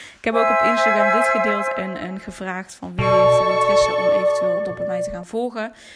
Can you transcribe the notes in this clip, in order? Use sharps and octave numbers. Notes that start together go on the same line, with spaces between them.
C5 E5 G#5 E6
B2 A4 D5 C#6